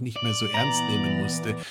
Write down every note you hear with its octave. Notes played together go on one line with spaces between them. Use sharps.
D5 F#7
A#2 E3 B3 A#5